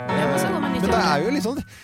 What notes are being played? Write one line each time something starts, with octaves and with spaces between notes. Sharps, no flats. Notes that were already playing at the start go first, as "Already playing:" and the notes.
Already playing: B2
F#3 A4
A2 F#4
F#3 E4
F#3 F#4